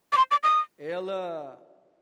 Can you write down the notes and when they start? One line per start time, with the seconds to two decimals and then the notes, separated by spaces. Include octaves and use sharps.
0.13 D6
0.17 C6
0.31 D6
0.43 D#6